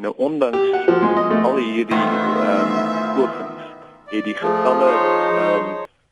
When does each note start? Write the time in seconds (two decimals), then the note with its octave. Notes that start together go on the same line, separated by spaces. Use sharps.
0.53 G4
0.73 F#5
0.88 F3
1.02 G#3
1.17 D#5
1.30 A3
1.91 D#3 E3 A3 B3 F4 C5 E5
4.07 D5
4.42 F3 A3 G#4
4.86 D#4 C5 C#5